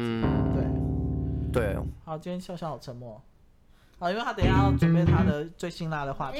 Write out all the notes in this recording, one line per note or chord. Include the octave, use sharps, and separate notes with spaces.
A1 D2 C3
G1 A#2 C#3
D#2 B2 C#4
E3
F2 C3 D#3 F3
E2 A2 F#3 G3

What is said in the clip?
嗯，对，对。好，今天笑笑好沉默啊，因为他等一下要准备他的最辛辣的话题。